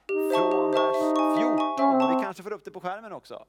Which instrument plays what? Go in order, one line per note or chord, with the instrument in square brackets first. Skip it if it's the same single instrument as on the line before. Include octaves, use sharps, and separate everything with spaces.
[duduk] D#4 [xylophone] G4
[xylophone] C5 E5 A5 C#6
G4
C5 E5 A5 C#6
[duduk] D#4 [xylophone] E5
[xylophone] G#5 C#6
E5
G#5 C#6
[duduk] C#4 [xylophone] E5
[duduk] C4
[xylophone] A5 C#6
[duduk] C4